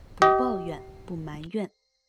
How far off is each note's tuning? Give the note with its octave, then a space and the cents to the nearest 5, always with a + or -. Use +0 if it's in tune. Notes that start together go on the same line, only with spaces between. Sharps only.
G4 -35 D#5 +15